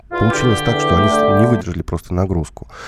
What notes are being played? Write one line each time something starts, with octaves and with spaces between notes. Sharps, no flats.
E2 F4
D3 G4
D3
E2
A3
D3
A3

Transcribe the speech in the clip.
получилось так, что они не выдержали просто нагрузку.